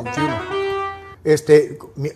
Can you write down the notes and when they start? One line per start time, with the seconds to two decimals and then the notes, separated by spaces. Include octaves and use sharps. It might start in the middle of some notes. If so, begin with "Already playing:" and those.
0.05 B3
0.17 D#4
0.28 E4
0.40 F#4
0.51 G4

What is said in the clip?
21. Este,